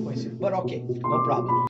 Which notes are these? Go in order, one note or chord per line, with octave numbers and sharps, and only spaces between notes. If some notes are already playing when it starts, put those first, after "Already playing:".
Already playing: B2 A3
A3
B2
B2
B2
C6
B2 D6
B2
B5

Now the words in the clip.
conhecido. But okay, no problem.